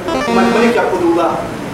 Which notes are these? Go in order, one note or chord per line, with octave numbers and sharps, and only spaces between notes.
E4
C4
D5
A#3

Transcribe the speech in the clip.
الملك يقول الله